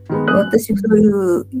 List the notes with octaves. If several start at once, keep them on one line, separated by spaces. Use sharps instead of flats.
D#3 G#3 B3
F#2 D#6 F#6